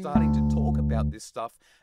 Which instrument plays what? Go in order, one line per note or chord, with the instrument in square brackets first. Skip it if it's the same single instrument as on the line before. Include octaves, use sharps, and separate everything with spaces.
[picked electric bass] D2 A3